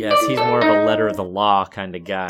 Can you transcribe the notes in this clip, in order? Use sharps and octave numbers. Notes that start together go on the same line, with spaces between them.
D5
A4
D#4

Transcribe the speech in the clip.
Yes, he's that. more of a letter of the law kind of guy.